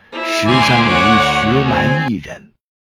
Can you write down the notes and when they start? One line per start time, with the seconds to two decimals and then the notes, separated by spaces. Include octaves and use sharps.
0.12 E4
0.48 D2 G#5 C6 D6
0.86 C#5 F#5
1.66 C4 G#5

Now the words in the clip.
石山为穴埋一人。’